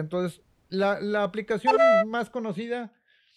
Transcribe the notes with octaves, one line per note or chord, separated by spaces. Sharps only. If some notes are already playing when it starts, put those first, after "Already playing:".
A5
A4
E5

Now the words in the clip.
Entonces, la, aplicación más conocida